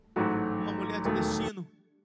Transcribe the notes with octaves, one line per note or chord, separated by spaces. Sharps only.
A1 G#2 F#3 A3 F#4
E1 D#2 D#3 F#3 A3